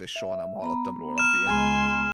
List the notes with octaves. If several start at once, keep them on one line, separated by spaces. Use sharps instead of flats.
E5
B3 A#5 B5
F6 E7
C#2 G#3 G#5 C6